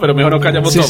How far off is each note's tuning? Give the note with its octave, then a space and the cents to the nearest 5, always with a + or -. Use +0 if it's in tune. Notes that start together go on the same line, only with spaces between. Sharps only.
D3 -30